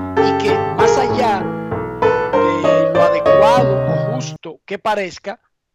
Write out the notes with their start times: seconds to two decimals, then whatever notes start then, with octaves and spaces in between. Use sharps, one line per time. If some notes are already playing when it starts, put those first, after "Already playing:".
Already playing: F#2
0.16 C#3 G4 A4
0.48 G#1 G4 A4
0.79 B1 G#4 A#4
1.09 A2
1.40 E3
1.71 B1
2.02 A1 A4 B4
2.33 G2 A#4 C5
2.64 E3 C#5 D#5
2.94 A1 C5 D5
3.26 D2 C#5 D#5
3.57 C3
3.88 D#3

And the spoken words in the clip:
Y que más allá de lo adecuado o justo que parezca,